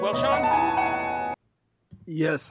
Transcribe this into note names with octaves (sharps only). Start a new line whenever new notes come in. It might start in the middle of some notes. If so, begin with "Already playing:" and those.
Already playing: A3 B4 C#5
E2 D#5
F#5
A5
E4 G#5
F#5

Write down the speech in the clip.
well, Sean? Yes,